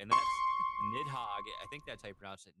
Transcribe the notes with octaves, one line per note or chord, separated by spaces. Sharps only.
C6 C#6